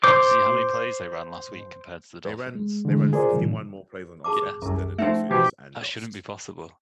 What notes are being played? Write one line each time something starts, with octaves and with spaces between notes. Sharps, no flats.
C5 D6
G#3
D3 E3 G#3 A3
F4 G#4 A#4 C5 D5
A2 C3 D#3 F3 G3
G#4 A5 D6
C2 F#2
F3 A3 C#4 D#4 E5
B2 E3 F3 G4